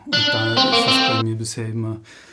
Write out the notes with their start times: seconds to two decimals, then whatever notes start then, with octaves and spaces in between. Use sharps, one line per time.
0.13 D4
0.57 C4
0.72 A#3
0.88 C4